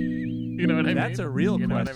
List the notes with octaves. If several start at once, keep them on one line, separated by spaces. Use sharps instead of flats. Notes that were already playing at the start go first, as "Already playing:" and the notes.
Already playing: A#2 F3 B3 D#4
A#2
F3 B3 D#4
B2
F#3 A#3
B2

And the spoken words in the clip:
you know what I mean? That's a real You question.